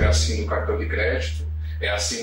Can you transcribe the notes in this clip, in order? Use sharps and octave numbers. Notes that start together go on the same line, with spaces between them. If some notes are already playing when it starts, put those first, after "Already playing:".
D#2 F4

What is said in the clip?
é assim no cartão de crédito, é assim